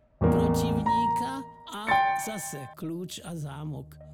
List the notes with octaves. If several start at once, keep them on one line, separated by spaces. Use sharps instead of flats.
A1 E2 A#3
A#5
G5 C6 A6 C#7